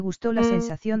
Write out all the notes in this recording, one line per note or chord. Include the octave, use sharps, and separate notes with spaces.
A#3